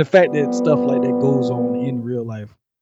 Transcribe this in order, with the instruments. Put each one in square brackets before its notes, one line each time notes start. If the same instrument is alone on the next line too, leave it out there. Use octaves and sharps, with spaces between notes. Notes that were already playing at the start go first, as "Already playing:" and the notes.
[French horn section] F2 G3 B3